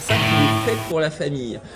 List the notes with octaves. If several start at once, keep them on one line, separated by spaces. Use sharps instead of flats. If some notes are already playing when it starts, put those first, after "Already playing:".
A2
D#3
A2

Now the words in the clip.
ça qu'il est fait pour la famille.